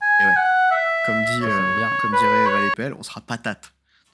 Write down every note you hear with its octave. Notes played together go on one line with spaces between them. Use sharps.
G#5
F#5
E5
C#5
B4
C#5